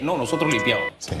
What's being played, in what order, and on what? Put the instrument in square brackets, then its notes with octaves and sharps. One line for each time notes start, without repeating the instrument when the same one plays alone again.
[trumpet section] G#3 D#4 F#4 B4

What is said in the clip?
No, nosotros limpiamos.